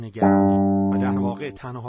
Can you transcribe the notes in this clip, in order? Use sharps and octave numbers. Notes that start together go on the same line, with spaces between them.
G2